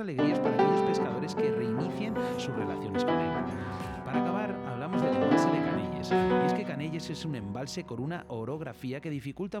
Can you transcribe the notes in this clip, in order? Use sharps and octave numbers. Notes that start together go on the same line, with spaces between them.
B2 D3 G3 D4
C4
A3 A4
G3 G4
G2 D3 F#3
A3 A4
E2 C3 F#3
B3 B4
G2 D3 G3
B3 B4
E3 E4
E2 C3 F#3
B2 G3 B3
B2 G3 B3
C4
C4
D3 D4
E3 E4
B2 F#3
F#3 F#4
B3 B4
B2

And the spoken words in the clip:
alegrías para aquellos pescadores que reinicien sus relaciones con él. Para acabar, hablamos del embalse de Canelles, y es que Canelles es un embalse con una orografía que dificulta